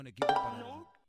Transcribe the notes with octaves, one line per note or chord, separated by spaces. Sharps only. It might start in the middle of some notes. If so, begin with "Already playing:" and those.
D5
G5
B5